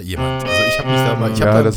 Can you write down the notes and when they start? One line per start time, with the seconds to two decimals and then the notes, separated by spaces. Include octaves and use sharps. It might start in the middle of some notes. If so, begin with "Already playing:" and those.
0.16 C3
0.49 D#5
0.86 C3
1.21 A2